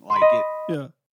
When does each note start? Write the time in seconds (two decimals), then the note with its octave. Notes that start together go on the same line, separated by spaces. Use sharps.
0.10 C6
0.16 B5
0.22 D#5